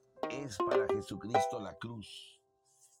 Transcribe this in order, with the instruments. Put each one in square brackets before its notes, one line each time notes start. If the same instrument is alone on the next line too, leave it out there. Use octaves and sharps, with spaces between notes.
[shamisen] D#3
F4
G4 C5 D5
G4
B4 E5 G5